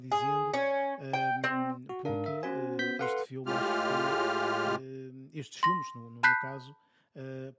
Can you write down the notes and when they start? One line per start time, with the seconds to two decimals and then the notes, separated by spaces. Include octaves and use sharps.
0.12 G#4
0.54 C#4
1.13 G5
1.44 C4
1.89 F#4
2.05 G#2 D4 A#4 F5
2.26 E5
2.43 C#4 F#4 C5 G#5
2.79 B3 G6 B6
2.99 A4 B4 F5 F#5 C6
3.46 A2 G#3 F4 G4 F6
5.63 C6 A#6
6.23 A5 B5 F#6 G6 B6 C7